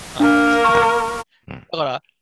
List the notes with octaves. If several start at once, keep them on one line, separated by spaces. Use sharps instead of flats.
A#3 D4 A#4
C#6